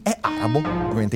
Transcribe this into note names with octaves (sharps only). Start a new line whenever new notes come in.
D#4
B1 G#2 F3